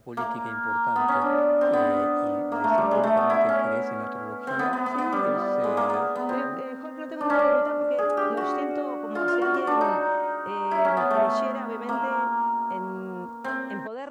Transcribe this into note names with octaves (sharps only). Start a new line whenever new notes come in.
A#3
B3
C#4
D4
C4
B3
A#3
A3
G3
G#3
A3
B3
E4
C#4
C4
B3
B3
B3
B3
G3
G#3
A#3
B3
B3
C4
D4
C#4
D4
G#4
G4
F#4
F4
F4
F#4
F#4
D4
D#4
E4
C#4
B3
A3
A#3
C4